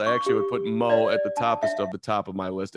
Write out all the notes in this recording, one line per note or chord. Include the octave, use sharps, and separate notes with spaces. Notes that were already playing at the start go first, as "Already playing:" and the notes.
C#6
G4
D5
A5
E5